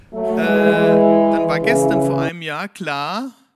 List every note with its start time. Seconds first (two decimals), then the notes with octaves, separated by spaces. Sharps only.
0.13 F#3 A3
0.43 E3 G#3
0.72 E3 G#3
1.61 C#3 E3
1.90 C#3 E3